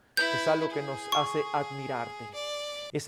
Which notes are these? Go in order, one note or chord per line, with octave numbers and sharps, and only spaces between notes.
E4 B4 G6
G#4
C#6
D5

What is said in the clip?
es algo que nos hace admirarte, es